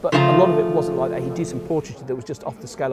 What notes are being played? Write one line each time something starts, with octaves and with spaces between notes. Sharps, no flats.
C#3 F3 A3 F4 C5 A#5